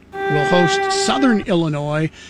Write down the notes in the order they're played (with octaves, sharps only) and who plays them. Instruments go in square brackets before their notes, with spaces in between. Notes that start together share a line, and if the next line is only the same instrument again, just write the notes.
[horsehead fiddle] G4